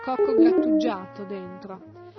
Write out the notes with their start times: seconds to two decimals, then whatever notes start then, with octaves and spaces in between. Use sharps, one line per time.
0.19 G#4
0.28 A4
0.38 E4
0.48 F#4
0.58 D#4